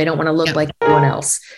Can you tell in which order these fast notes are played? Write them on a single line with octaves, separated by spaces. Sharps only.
A#4 G#4 A#5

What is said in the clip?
they don't want to look yep. like everyone else.